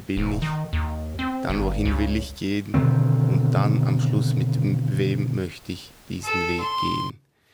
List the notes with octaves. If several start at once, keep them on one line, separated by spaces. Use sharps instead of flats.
E1
D#3
D#2
C4
G1
C#2
B2 D3 D#3 C4
A4
C6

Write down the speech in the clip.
bin ich? Dann, wohin will ich gehen? Und dann am Schluss, mit wem möchte ich diesen Weg gehen?